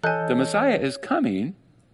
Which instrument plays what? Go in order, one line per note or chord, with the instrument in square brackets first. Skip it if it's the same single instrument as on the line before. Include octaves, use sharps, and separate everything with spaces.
[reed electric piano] E3 D#5 G6 [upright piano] A4 [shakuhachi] C#5 [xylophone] G#5 F#6